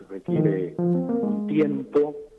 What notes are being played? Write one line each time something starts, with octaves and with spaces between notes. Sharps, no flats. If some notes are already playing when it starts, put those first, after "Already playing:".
F3
D#3
F3
C4
A#3
G#3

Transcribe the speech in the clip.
Requiere un tiempo,